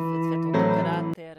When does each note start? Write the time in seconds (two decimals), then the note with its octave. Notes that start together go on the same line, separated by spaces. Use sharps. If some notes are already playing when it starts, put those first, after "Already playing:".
Already playing: E3
0.53 A2 F#3 A3 C4